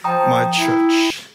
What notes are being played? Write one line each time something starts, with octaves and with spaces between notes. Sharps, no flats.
F3 G5 A#5 D#6
E4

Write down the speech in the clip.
My Church.